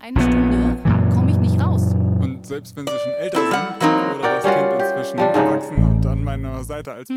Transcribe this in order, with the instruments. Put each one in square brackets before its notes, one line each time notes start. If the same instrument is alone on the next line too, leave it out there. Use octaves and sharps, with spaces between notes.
[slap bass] A#1 A#2 C#3 B3
F#2 A#2 E3
[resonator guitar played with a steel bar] D5
C4 E4 A4
G3 F#5
E3 F#3 A#3 C4 D#4
[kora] F#4 A#4 D5 G5
G3 C#4 F4 F#4
G4
F3 G3 D4
G#2 C#3 G#3 D#4
[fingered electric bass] A1